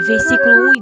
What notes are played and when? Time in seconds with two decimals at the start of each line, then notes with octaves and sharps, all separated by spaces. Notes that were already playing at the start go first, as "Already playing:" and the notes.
Already playing: G6
0.09 C#5
0.23 E4
0.38 C#5
0.53 F#4